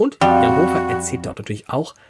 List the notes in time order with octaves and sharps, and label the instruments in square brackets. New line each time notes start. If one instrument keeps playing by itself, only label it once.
[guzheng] F2 [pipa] G3 [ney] F#4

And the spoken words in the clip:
Und Jan Hofer erzählt dort natürlich auch,